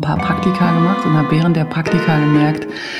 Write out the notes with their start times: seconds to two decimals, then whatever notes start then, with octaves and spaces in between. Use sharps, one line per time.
0.16 F2 G3 F4 B4 F#5 D6
0.64 A3 B3 C4
1.86 A3 F4 G4 A4 A#4 D#5 C6 F#6
2.34 D#4 G#4 C#5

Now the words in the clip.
paar Praktika gemacht und habe während der Praktika gemerkt,